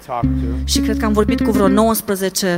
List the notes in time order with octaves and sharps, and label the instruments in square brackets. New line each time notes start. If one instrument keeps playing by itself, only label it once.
[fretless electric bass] C#2 C#3 C4
C#4
C4
C4
C4
C#4
C4